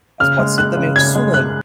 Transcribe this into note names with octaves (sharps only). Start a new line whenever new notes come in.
C#3 F6
G#3
G#3 F#6
C#3
C#3 G#6
G#3
G#3 F#6